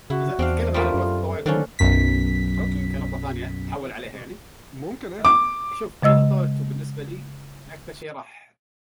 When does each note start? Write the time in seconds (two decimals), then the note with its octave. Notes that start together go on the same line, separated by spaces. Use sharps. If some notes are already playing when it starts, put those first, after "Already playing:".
0.10 C#3 E4 F#4
0.39 E2 C4 D4 F5
0.74 G3 A3 A#3 F4
0.94 F#2
1.46 D3 D#3 F3 F#3 C#4
1.79 B1 F#2 B6
5.25 D6
6.02 C#3 G#3 D#5 E6